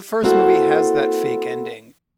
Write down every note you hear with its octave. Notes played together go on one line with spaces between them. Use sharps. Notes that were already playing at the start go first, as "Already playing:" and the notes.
A#3 C4 E4 F#4 A4